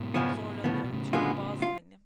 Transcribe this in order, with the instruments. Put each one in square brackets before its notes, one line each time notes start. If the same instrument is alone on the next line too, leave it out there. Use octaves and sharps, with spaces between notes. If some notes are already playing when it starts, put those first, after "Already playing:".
Already playing: [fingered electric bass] G#2 B2
[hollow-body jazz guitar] F2 C#3 F3 G#3 B3
[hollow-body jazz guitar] A2 F3 B3 [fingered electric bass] D3
[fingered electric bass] C#3
B2
A2 C#3
[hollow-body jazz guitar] F#2 D3 G#3 B3 F4
F4